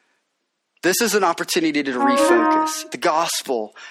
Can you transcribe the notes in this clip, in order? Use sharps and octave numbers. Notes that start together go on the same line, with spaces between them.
C#4
C#5
D#4
F4
D#4